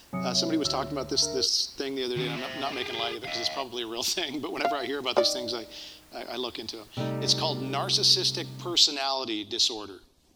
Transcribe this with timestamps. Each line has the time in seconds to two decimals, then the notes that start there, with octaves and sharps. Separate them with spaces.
0.13 C3 F#3 G#5 D#6 C#7
0.34 C#5 E5
0.64 D2 E6
1.22 D4 A#4 E5
2.16 D#3 C#4
2.36 C5 E5
2.72 G4 G#4
3.25 D#5 F5
4.65 F5
5.17 D#3 D5
6.97 C3 G3 A3 D#4